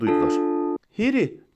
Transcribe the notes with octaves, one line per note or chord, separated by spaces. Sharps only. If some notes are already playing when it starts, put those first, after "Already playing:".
D4 F4 A4 A5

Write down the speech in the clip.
duydular. Harry